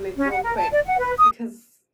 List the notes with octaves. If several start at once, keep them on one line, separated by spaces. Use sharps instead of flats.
C#4
F#5
A#4
A5
D5
F#5
B4
D#6